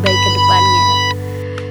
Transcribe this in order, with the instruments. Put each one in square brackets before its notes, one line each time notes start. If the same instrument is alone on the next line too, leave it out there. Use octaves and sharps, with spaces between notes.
[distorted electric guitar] B5